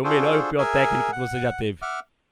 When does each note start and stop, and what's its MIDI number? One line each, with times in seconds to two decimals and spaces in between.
0.04 0.50 62
0.04 0.50 65
0.04 0.50 66
0.04 0.50 68
0.04 0.50 69
0.04 0.50 72
0.58 1.11 68
0.58 1.11 70
0.58 1.11 76
0.58 1.11 80
1.12 1.60 78
1.82 2.00 76
1.82 2.00 78
1.82 2.00 86
1.82 2.00 89